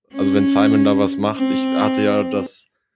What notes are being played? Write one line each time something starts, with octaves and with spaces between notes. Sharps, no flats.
C#4
C4